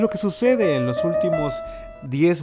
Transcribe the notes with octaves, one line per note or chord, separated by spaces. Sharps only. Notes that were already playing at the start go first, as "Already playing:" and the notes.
Already playing: D#5
C#5
D5
D#5
D#5
E5